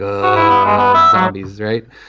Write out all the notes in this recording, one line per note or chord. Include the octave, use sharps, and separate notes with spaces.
F#4
E4
B3
G#3
B3
E5
F#3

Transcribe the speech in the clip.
uh zombies, right?